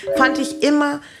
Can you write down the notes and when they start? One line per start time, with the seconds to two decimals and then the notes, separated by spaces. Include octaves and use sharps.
0.03 G4
0.07 C#5
0.11 E5
0.15 D#4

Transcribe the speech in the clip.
Fand ich immer